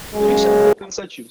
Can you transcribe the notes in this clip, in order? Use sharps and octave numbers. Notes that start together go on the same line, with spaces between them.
F#2 C#3 G#3